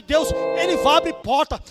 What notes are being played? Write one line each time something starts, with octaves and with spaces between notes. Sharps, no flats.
C#2 E3 A#4 C5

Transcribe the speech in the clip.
de Deus, Ele vai abrir porta,